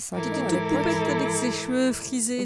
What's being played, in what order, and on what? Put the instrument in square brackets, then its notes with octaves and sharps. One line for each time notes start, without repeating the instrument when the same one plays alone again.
[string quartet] G#2 E3 E4 A4 A#4 D6